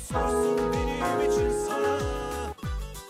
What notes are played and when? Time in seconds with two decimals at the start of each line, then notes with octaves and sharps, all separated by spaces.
0.14 E3 B3 G#4 A#4
1.00 D#4 F4 G#4 C5
1.71 C#4 G#4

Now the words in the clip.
sorsun benim için sana.